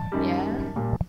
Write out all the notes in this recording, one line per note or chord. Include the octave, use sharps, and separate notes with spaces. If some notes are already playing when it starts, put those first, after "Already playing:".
Already playing: A5
F#2 D#3 G3
A#2 G3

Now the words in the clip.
ya